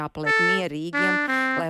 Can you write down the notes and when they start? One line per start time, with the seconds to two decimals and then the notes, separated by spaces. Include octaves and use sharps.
0.26 A4
0.93 D4
1.28 C4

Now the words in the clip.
jāpaliek mierīgiem, lai